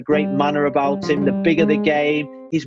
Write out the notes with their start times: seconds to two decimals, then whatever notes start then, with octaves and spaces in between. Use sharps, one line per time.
0.12 G3
0.84 G3
1.03 F3
1.17 G#3
1.22 G3
1.58 G#3
1.94 C4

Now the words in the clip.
great manner about him. The bigger the game, his